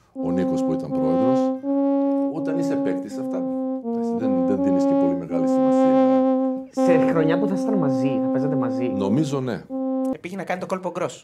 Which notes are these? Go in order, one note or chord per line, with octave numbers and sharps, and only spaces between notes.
C4
C4
C#4
C#4
C4
A#3
C4
C#4
C4
C4
C#4
C4
C4